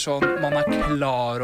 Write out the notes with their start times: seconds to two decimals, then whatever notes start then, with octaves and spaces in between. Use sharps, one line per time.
0.22 F4 F#4 C5 F6
0.36 C#5
0.52 D5
0.67 A3 C4 D#4
0.81 D5 E5 A5 D6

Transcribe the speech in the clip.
sånn man er klar